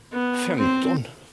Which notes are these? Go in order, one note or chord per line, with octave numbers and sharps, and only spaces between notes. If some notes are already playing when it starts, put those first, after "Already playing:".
B3
C4 C5